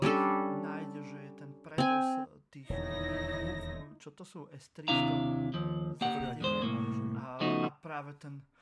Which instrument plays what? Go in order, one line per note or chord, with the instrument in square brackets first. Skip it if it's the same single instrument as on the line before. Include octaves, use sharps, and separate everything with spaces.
[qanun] G3 C#4 D4 A4
C4 G#5
[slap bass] D#1 E2 D3 [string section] D#4 E4 A#6 [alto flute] C#5
[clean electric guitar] D#2 C3 D4 E4 F5 A#5
D#2 F3
A#3 G4 F#5
E2 G#3 C5
C2 A2 A#3
C#3 F3 A3 B3 D#4 F#4